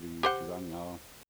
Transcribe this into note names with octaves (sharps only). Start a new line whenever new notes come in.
G4 C5 F#5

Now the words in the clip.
Die, die sagen, ja,